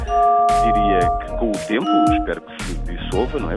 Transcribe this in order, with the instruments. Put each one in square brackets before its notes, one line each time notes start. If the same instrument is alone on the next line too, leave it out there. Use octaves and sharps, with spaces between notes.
[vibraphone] G#4 F5 D6
D#5
D#4 F5 E6